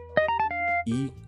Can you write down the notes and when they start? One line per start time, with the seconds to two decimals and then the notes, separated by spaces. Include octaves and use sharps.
0.17 D#5
0.28 A#5
0.40 A5
0.51 F5